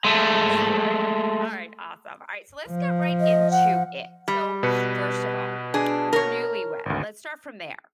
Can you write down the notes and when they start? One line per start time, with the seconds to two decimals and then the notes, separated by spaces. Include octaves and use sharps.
0.04 G#3 A3
2.69 F3
3.20 D#5
3.51 F#5
4.28 G3
4.63 B2 B4 C#7
5.74 D4 G#4
6.13 A#4 C#5
6.86 G#1 D2